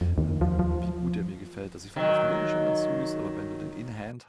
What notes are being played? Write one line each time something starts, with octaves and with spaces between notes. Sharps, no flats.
F2
D#2
F3
F3
D#3 F#3